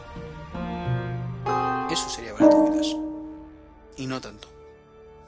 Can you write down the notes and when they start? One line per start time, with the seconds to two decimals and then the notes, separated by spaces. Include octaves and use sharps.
0.16 D#3
0.54 F3 A#3 D#4
0.85 B2
1.46 C4 F#4 G#4 A4 D#6
2.40 D4 D#4